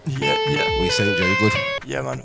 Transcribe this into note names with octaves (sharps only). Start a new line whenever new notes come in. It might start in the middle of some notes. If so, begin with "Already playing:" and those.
A4
A4
B4
C5
C#5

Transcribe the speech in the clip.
Yeah, yeah, What you saying, Joe? You good? yeah, man.